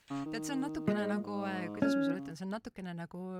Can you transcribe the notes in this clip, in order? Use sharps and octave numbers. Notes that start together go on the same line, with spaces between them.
C#3
D#3
A#2 G#3
G#2
A#2
G#2
A#2 C#4
D#3
D#3
C#3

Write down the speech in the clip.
tead, see on natukene nagu, kuidas ma sulle ütlen, see on natukene nagu